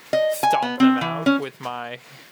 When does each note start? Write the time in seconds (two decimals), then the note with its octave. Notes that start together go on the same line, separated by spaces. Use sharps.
0.13 D#5
0.43 G#5
0.62 B3
0.80 C4
1.01 E3
1.26 C#4